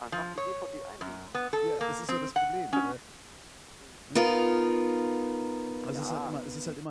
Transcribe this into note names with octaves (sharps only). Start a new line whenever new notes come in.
F3
C#5
F#2
B3
A4
A#3
C4
F#5
C#4
B3 D#4 F4 A#4